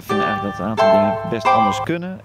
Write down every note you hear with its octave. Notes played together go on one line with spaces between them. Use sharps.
G4 D5 G5
A4 E5 G5 C6
C5 G5 B5 D6